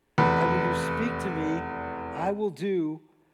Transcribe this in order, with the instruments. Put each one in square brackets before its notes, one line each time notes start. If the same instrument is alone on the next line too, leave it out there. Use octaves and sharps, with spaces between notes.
[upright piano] F1 E2 B4